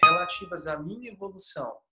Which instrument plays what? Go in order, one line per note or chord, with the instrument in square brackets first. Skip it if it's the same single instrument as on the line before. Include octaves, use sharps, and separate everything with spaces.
[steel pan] D#6